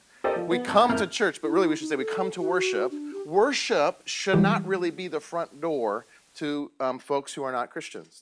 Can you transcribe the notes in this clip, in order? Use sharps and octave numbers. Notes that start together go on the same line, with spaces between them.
G4 A4 A#4 C5 D5 D#5
F3
B3
G#1 A5
F2 A2 E4 A#4 F6 G6
E4
D#4
A4
F#4
D4
G4
E3 G3 G#3 G4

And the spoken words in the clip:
we come to church, but really we should say we come to worship. Worship should not really be the front door to um, folks who are not Christians.